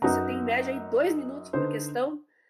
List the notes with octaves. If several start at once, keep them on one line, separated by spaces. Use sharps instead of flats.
F#2 D#4 F#4 B4 A#5
D3 D#4 B4 C5